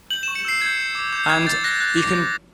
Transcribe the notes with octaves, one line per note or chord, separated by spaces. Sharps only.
G6 F#7
C#6 E7
C#7
E6 C7
G6 G#6
G6
D6
D6 G6
G6 G#6
G6 A6
F#6 A#6
F#6
D6
D6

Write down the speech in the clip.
And you can